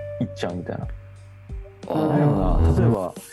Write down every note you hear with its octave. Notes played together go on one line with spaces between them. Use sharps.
D#3
D3
D1
E2
A#2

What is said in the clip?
行っちゃうみたいな。あなんやろな。あ例えば